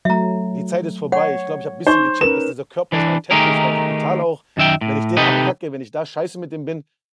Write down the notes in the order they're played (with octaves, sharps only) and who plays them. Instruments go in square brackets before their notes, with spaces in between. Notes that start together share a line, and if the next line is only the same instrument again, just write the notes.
[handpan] F#3 A3 [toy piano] E5 A#5
[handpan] C#5 [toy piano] F#5
[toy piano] D#4 C#6 [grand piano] C5
[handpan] C#4 A#4 B4 [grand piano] E7
[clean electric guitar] E3 D4
D#3 A3 D#4 G4 G#4 A#4
F#2 D#3 E5 G5
A2
C3 D#4 G4 A4 B4 D#5